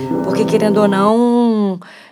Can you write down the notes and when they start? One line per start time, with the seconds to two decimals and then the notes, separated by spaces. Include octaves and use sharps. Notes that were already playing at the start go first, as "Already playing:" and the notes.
Already playing: C3
0.11 E3 G3
0.30 C3
0.47 E3 G3